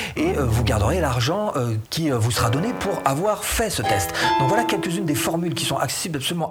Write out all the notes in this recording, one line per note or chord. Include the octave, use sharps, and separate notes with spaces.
D#2 G#2
F#2 B4 D5
E3 G#4 D#5 G5
E4 F4 A5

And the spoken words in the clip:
et euh, vous garderez l'argent euh, euh, vous sera donné pour avoir fait ce test. Donc voilà quelques-unes des formules qui sont accessibles absolument